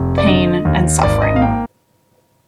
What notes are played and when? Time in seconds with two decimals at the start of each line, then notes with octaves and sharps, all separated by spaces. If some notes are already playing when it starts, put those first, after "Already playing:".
Already playing: F1
0.18 D5
0.26 D3 D#5
0.65 D#2
1.03 G#1 D5
1.22 D#5
1.36 F5
1.41 A#3 G5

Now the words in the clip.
pain and suffering.